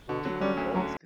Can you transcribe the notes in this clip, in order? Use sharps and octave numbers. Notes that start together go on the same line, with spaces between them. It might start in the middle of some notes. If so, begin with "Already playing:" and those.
B2 D3
F#3
G3 C#4
D2
D3 F#3